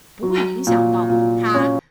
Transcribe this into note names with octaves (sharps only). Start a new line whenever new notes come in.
F#3
A#2
A#2
C#4